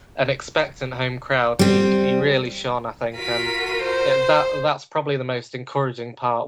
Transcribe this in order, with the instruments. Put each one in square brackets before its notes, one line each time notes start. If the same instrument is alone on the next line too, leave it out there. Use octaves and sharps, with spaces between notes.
[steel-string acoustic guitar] G3 C4
[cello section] F4 F#4 A#4 [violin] B6 D#7
[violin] C5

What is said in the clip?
an expectant home crowd, he he really shone, I think, and it, that that's probably the most encouraging part.